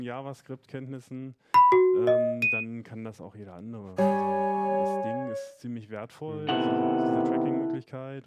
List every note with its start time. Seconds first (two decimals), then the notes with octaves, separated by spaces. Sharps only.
1.54 B5
1.72 F#4
2.07 D#5
2.42 D#7
3.98 G3 C#5 G#5
6.49 C3 D#3 B3 E4 A4 F#5